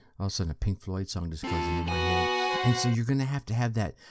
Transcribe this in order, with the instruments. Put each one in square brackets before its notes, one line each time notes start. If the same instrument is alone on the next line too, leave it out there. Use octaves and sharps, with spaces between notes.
[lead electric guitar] C4 F4 [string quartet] A4
[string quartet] B3 [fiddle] F#4 F#5 [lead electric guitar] G#5
[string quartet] C5